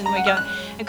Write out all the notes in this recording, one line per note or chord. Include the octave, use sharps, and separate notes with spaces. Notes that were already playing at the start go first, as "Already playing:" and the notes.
A#5
F#5
F6
F#6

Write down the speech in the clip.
And we go, and